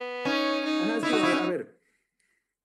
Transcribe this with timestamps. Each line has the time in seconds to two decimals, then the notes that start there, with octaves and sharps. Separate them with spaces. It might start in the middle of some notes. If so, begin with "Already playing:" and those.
Already playing: B3
0.25 C#4 D#4
0.64 D#4
1.03 D#4 E4
1.13 F#4
1.23 E4
1.32 C#4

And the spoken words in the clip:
Ajá, es como, a ver,